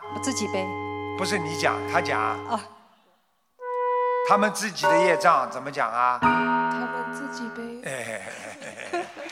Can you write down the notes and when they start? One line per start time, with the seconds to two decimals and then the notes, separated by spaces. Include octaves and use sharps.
0.03 G2 G#4 G#5 C6
3.62 B4
4.83 G4 D5 A5 A#5 C#6 F#6
6.22 E2 A#5 D#6 D7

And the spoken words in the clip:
我自己背。不是你讲，他讲。哦。他们自己的业障怎么讲啊？他们自己背。哎，